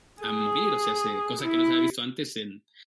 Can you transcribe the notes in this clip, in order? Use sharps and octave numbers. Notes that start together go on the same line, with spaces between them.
G#4
E4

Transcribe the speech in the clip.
a morir, o sea, se, cosa que no se había visto antes, en,